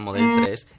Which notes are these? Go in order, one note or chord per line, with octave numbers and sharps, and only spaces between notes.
A#3